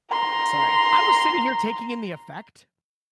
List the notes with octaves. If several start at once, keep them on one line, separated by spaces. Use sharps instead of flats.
A#5 C6